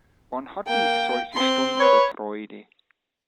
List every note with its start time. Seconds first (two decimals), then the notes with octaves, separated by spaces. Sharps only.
0.67 A#3 G5
1.34 C4 C6
1.80 B4 C#5